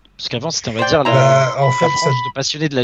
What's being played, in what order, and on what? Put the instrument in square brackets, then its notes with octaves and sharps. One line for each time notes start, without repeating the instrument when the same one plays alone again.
[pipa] C5 G5 [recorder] D5
[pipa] E4 A#5 [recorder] C6
[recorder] B5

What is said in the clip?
parce qu'avant c'était on va dire la, bah, en fait, frange de passionnés de la